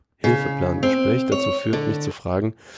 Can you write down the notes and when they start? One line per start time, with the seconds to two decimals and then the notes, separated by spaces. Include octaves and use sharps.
0.24 C#3
0.83 C4
1.32 C#5
1.73 D3